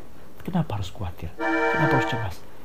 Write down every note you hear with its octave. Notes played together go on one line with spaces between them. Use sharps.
E4 A#4 D5 G5